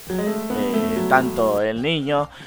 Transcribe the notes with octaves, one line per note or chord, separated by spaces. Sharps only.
F#3
G#3
A3
B3
A3
F#3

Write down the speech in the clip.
eh, tanto el niño